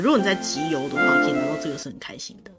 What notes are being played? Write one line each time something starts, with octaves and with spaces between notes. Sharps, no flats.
F3 A3 C4 G5
G5
D3 F3 A3 C4 F5
E5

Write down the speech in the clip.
如果你在集邮的话，可以拿到这个是很开心的。